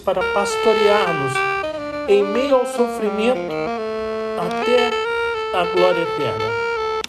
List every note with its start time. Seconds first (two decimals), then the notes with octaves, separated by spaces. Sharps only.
0.21 A#4
0.50 A4
1.06 G4
1.35 G4
1.63 D#4
1.73 D#4
1.79 D4
1.92 D4
2.07 C4
2.21 D4
2.49 C4
2.73 C4
2.77 A#3
2.99 A3
3.06 G3
3.35 F3
3.49 D#3
3.67 A#3
3.78 A3
4.41 A3
4.49 A#3
4.63 A4
4.77 A4
4.91 A4
5.06 A#4
5.35 A4
5.63 A4
5.76 A4
5.92 A#4
6.05 A4
6.19 A4
6.39 A4
6.49 A#4
6.77 A4